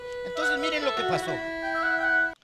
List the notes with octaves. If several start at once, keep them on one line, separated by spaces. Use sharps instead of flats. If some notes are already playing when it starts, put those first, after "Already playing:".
Already playing: B4
E5
F#5
E5
B4
A4 E5
F#4
E4
F#4
E4
G5
E5
F#5
G5
F#5